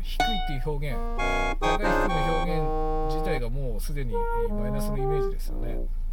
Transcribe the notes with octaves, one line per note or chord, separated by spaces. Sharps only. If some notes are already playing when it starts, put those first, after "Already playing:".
F#5
A#3
F#2 B2 F5 G#5 C#6
F3 D#4 G#4 G5 C#6 D#6
C#3 D4 D#4 F4 G#4 C5
E2 F3 G5 C#6
D#3
A#4
G#3
G4
B1